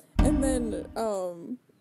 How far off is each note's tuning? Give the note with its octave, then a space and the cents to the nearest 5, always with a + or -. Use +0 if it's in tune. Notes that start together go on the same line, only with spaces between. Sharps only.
C4 -25 D#4 -45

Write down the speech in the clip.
and then um